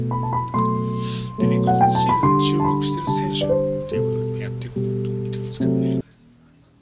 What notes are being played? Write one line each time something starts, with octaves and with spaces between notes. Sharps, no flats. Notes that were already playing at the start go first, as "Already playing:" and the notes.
Already playing: B2 A3
B5
A5
B5
B2 F#3 A3 C6
B2 F#3 A3
F#5
G5
A5
B5
D3 G3 C6
A5
B5
D3 G3 A5
D5
C5
B2 G3 A4
B2 G3
C3 F#3 A3